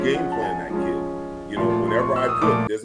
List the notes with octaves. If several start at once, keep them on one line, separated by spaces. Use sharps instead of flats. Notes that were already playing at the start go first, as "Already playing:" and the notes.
Already playing: F3 G#3 C#4
F#5
A5
G#5
F3 G#3 C#4
A#2 F3 A3 C6
C6
C#6
E6
D#6
A#2 F3 A3 D6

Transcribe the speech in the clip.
game plan that kid. You know, whenever I could. If there's